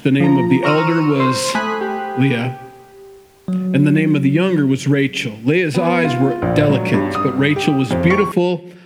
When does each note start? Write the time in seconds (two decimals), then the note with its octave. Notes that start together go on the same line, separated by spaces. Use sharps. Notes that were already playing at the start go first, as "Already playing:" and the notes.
0.20 F3 A#5
0.63 C5 A#5 C#6 E6 F6 D#7
1.20 C5
1.55 A3 G#5 B5 D#6 F#6
1.81 G4
3.48 F#3
5.74 B3
6.04 F4
6.42 A#1
6.69 F#3
6.94 G2
7.15 D#6
7.56 G4
7.91 F2
8.10 C#6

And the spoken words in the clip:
The name of the elder was Leah, and the name of the younger was Rachel. Leah's eyes were delicate, but Rachel was beautiful